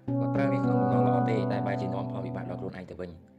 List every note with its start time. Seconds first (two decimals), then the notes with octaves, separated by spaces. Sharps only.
0.08 B2 C#4
0.35 G3 C#4
0.63 B2 B3
0.92 B2 B3
1.20 A3